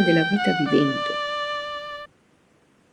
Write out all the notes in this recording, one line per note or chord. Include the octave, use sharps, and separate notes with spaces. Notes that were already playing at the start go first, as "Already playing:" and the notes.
Already playing: G5
F#5
D5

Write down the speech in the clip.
della vita vivendo.